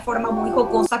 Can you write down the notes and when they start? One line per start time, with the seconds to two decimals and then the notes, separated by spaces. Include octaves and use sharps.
0.08 C#3
0.14 G4
0.22 C#3
0.37 G#3 F#4
0.51 F3
0.59 G4
0.67 G#3